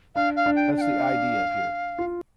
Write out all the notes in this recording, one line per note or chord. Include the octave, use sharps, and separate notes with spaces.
D4 F5
F5
D4
G5
G5
F5
F4